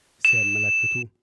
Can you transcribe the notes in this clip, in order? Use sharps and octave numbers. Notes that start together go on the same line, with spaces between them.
E7